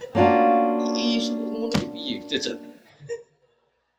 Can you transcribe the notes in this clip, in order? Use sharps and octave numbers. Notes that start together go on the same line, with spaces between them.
A#3 C#4 D4 F4 F#4